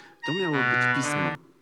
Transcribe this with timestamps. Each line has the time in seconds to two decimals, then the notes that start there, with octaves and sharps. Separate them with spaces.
0.23 A#5
0.52 B2
1.02 D3